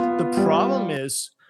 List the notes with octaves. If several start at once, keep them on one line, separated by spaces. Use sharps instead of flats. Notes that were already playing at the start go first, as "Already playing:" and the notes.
Already playing: B3 F4
G3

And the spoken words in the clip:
the problem is